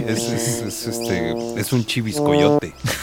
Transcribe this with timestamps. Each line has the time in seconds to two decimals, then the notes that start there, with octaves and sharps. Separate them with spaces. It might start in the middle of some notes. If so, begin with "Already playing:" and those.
Already playing: A#2
0.81 A#2
2.14 D3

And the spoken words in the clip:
Es, es, es, este, es un chiviscoyote.